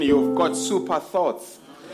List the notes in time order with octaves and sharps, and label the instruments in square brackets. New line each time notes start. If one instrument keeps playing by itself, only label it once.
[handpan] C4 A4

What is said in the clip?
You've got super thoughts.